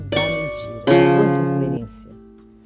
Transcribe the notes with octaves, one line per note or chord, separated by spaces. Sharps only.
D5 C#6
C#3 F3